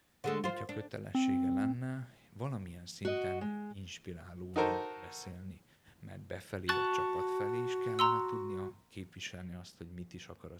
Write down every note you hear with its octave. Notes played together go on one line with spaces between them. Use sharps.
D3 G#3 A3
F4 C5
D4
C4
F#4 D#5
G#3
D#4 F#4 A4 A#4 C5
F#4 A5 C#6 F#6 A6
A#5 C6 E6